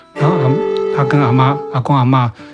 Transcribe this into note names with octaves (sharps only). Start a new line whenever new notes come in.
F3 D4 G4 A4
G3
G#4